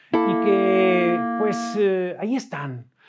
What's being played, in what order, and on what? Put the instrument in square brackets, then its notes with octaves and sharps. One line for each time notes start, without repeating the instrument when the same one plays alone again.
[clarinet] A#3 [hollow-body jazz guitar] E4 A4